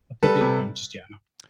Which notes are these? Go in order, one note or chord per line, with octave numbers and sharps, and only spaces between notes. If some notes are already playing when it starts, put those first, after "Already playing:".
G3 A4 B4
C3